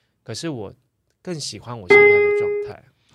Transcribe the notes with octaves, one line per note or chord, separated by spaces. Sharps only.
G#4